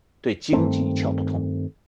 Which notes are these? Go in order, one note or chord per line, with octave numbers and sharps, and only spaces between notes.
G2 D#3 A3 C4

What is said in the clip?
对经济一窍不通。